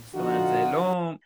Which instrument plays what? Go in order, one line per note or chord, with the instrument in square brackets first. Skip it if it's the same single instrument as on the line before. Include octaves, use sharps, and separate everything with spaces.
[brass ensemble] D3 F3 D#4 F4 F#4